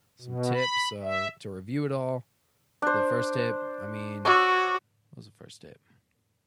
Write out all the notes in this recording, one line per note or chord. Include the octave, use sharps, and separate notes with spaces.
B2
B5
E5
D4 C5
F#4 C#5 D6 E6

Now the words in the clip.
some tips. So to review it all, the first tip, I mean, what was the first tip?